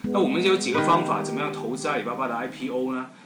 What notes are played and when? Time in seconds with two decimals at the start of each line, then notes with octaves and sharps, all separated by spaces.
0.04 G#3 B3
0.74 D#3 G4 B4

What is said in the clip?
那我们有几个方法，怎么样投资阿里巴巴的 IPO 呢？